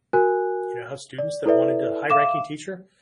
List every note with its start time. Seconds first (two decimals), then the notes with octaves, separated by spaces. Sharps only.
0.13 F#4 A#4 G#5 F#6
1.19 D5
1.46 E4 A4 B4 D5 E5
2.10 E5 F5 D6 E7